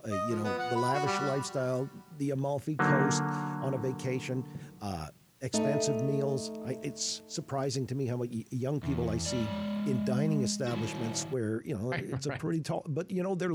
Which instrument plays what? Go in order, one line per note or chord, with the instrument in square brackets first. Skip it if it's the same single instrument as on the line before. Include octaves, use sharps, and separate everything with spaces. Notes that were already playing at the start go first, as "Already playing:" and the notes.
[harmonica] D#5
F3
B3
F#5
B5
F#4
G3
[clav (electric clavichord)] D3 F#3 A#3 D#4
[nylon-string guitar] A3 D#4
[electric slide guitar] E2
G#3 D5
D#3 E4 F#4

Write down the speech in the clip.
Uh, you know, the lavish lifestyle, the Amalfi Coast on a vacation, uh, expensive meals. I, it's surprising to me how many young people I see in dining establishments where you know right, it's a pretty tall but you know they're